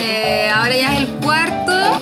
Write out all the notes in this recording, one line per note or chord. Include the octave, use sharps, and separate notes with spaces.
D2 D5 F#5
D3
D2
D3
G2 E5 G5
E3 F#5 A5